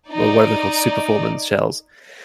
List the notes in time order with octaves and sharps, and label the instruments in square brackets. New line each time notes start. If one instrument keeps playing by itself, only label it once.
[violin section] D#4 D5